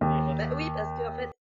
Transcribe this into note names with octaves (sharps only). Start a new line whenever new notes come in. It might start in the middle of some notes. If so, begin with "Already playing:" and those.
D#2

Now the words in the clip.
Bah oui, parce que en fait,